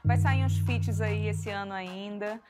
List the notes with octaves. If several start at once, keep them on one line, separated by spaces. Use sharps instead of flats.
G2 D#3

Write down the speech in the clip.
Vai sair uns feats aí esse ano ainda.